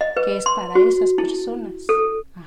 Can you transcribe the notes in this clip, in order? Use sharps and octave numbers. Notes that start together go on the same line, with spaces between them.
D#5
B4
C6
F#4
E4
A4